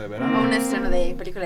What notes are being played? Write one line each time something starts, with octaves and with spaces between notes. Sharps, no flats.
A#3 C4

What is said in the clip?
de verano. O un estreno de película